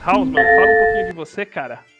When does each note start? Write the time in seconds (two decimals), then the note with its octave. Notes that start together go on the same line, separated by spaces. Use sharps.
0.12 C4
0.37 A4 F5 A6 A#6